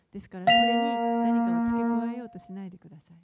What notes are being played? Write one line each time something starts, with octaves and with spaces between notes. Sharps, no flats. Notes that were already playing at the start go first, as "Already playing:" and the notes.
A#3 F5 B6 F7